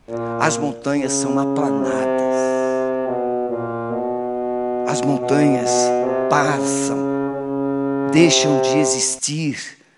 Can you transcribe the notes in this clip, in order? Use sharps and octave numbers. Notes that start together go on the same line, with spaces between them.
A#2
C#3
C3
B2
A#2
B2
B2
B2
C3
C#3
C#3
C3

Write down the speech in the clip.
as montanhas são aplanadas as montanhas passam, deixam de existir